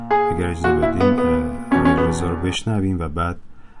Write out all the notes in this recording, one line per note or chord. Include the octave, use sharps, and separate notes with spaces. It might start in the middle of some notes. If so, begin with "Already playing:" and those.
Already playing: A#2
G#4
A#2 F#4
E4
B3
B3
E2 B2 C#4
C#4
B3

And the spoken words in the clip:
اگر اجازه بدین آقای رضا رو بشنویم و بعد